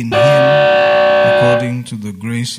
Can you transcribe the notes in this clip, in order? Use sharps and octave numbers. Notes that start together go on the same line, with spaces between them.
F#4 D5